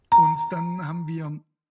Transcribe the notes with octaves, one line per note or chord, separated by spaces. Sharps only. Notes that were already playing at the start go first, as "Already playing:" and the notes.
A#5